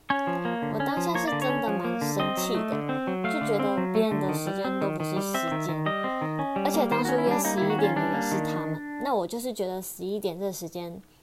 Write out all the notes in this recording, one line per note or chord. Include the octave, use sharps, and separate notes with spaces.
C#4 C#5
F3
A#3
D3
C#4
F3
A#3 C#5
D3 D5
C#5
C#4
F3
A#3
D3
C4 D#5
F#3
A3
D3
C4
F#3
A3 F5
D3
C4
F#3
A3
D3
D#3
G3
C4
D#3
D#3
G3
C4 E5
D#3
D#3
G3 D#5
C4
D#3
C#4
G3
A#3
D#3 C5
C#4 F#4
E4
G3 D4
A#3 D#4
D#3 E4
F#4
C#4 F4
G3 D4
A#3
D#3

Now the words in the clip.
我当下是真的蛮生气的。就觉得别人的时间都不是时间，而且当初约十一点的也是他们，那我就是觉得十一点这时间